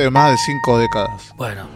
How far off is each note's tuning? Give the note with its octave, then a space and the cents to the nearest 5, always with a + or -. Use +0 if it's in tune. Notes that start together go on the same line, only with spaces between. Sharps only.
A#5 -15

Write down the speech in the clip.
de más de cinco décadas. Bueno,